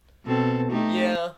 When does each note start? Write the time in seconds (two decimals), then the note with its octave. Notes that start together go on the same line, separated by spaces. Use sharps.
0.25 B2 C4 A4
0.72 A3 D#4 G4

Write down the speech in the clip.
Yeah.